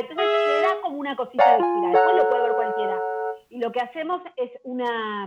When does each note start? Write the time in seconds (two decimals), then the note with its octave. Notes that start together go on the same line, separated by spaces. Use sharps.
0.18 G#4 E5
1.39 C#5 D5 F5 F#5 G#5 A#5
1.60 F4 G#5
1.94 A4 C#5 F#5 A#5 E6 F#6